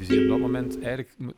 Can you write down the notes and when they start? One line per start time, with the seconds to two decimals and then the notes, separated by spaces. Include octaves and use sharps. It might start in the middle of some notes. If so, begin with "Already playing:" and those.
0.10 C4 F#4 G#4 A4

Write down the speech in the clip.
is, die op dat moment eigenlijk